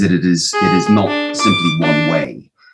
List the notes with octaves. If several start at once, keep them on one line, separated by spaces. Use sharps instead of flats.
G#4
D4
D6
D4